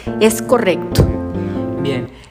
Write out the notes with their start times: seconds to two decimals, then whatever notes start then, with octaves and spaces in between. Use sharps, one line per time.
0.07 A#2 A3
0.29 A3
0.49 A3
0.71 F3
0.92 A2 C4
1.13 F2 F3
1.34 G2 F3
1.55 A2 C4
1.77 F3